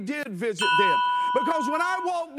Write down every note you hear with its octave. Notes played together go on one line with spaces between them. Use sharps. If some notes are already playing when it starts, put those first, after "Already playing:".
B5 F#6 E7 F#7 G7